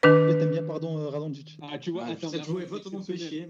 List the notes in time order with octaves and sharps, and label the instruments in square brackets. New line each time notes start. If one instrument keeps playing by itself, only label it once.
[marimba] D#3 D4 B4